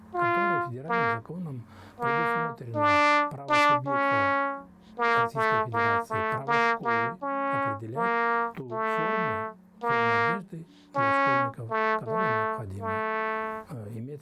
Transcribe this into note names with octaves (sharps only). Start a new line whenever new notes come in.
F4
A#3
A#3
D4
D4
C#4
A#3
A3
A#3
A3
A#3
A#3
C#4
A#3
A3
A#3
C#4
A3
A3
A3